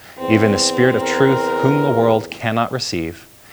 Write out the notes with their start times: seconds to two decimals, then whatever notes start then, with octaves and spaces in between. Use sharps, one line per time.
0.18 E2 C4
1.01 A#4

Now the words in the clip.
even the Spirit of truth, whom the world cannot receive."